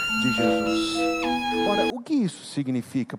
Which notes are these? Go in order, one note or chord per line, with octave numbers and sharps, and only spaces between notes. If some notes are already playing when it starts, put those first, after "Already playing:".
Already playing: F6
A3
E4 B4 D5 F5
E4 E6
B4 F5
B3 G#5
E4 A4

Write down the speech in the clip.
de Jesus. Ora, o que isso significa?